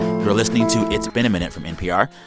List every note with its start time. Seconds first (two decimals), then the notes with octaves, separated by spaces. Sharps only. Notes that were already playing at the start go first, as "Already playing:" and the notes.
Already playing: A2 F3 A3 E4
0.60 E4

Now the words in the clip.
You're listening to It's Been a Minute from NPR.